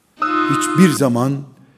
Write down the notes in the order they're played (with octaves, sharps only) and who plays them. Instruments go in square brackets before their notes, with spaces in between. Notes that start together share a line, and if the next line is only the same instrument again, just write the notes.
[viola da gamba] D#4 F4 [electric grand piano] D#6 E6 F#6